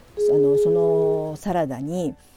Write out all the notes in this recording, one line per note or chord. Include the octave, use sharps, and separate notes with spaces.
G#4